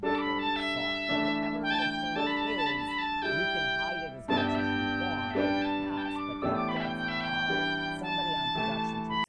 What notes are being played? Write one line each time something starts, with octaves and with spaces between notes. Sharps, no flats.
G3 D4 A4 A5
D6
B5
A5
E5
E3 A3 D4
G5
A5
G5
G5
G3 D4 A4 D5 A5
B5
A5
B5
A5
B5
A5
B5
A5
G3 E4 G4 G5
G2 G3 B3 D4 A5
G5
E5
G5
E5
G3 D4 B4 D5 G5
A5
A5
G5
A5
D6
D6
A2 E3 B3 G4 D5 E6
D6
B5
E5
G5
G5
E5
G5
E3 G3 D4 G4 B4
A5
E3 A3 G4
B5